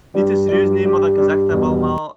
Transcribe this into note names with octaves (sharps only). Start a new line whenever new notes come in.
G2 G3 D4 G4
G2 G3 D4 G4
G2 G3 D4 G4
G2 G3 D4 G4
E2 B2 G3